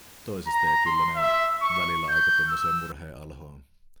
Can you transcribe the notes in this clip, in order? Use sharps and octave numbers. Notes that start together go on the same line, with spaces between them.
A#5
C6
E5
C#6
G6
E6